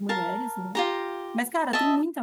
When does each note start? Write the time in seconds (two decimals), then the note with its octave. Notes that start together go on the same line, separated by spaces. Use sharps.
0.09 A#4 F5 A5
0.75 F4 G4 A#5
1.73 D#5 E5 A5